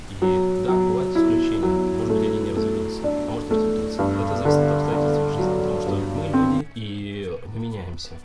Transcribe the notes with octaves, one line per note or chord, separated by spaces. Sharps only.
F#3
F#3
E4
F#3
A3
A3
D4
A3
G2
D3
D3
F#3
G2
C4